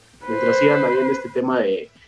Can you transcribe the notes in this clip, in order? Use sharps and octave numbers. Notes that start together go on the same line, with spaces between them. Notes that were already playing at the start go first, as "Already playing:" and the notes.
B4 C5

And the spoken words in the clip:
Mientras sigan habiendo este tema de